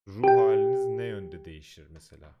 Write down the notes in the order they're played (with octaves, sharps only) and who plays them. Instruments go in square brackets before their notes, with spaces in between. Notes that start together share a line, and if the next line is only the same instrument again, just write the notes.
[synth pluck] G4 G5